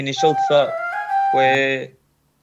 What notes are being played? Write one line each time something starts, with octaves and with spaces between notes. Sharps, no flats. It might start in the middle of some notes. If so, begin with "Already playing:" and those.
G5
G5
F5
E5
F5
G#5
G5